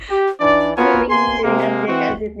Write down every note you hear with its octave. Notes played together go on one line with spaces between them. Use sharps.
G4
E3 D4 D#4 D5
B3 F4 F#4 A#4 C#5 G#5
C3 A#3 B3 G#5 C6
C3 G#3 A#3
E3 C4 F#4